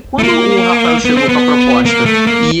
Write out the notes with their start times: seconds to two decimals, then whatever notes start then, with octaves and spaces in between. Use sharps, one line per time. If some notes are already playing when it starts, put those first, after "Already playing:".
0.19 A3
0.23 A#3
1.05 B3
1.17 C4
1.29 B3
1.86 A#3
2.06 A3
2.27 A#3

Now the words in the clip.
quando o Rafael chegou com a proposta e